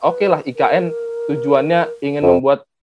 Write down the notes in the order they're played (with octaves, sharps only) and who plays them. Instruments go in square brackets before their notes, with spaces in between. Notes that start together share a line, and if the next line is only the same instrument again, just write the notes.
[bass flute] B4
A#4
[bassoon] F2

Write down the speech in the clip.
Oke lah IKN tujuannya ingin membuat